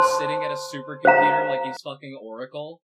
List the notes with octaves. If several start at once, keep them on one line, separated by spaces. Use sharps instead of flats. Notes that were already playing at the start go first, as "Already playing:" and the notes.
Already playing: C5 A5 C6
C5 F5 A#5